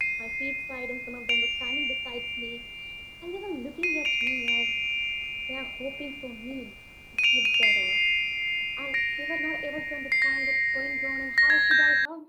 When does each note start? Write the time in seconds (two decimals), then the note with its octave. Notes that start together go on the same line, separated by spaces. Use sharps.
0.01 C7 D#7
1.29 D7 F7
3.83 C7 D#7
4.05 D7 F7
4.21 D7
4.27 C7 D#7
4.48 D7 F7
7.18 D#7
7.24 D7 F7
7.45 D#7
7.54 F7
7.63 C7 D#7
8.94 A#6 D7
10.12 C7
10.22 A#6
11.38 A#6
11.50 G#6
11.71 G6